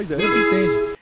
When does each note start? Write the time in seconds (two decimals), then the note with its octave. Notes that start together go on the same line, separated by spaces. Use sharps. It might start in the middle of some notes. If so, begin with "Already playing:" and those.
0.19 E4 G#4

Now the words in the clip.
A ideia, o grupo né? entende.